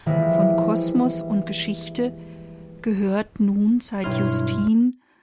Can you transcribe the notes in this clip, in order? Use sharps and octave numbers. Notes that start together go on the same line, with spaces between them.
E3 F3 G3 G#3 A#3 E4
B1 G2 E4 C#5 C6 F6